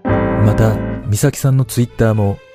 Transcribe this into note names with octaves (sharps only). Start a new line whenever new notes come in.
A1 A2 G3 C4